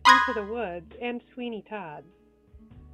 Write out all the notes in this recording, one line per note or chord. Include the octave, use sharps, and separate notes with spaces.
B5 C6 D#6 F#6 G#6 A#6